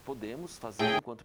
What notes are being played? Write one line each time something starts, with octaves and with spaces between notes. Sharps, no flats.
A2 G#4 G5